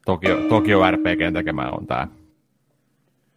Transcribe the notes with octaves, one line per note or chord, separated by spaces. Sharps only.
D#4 D5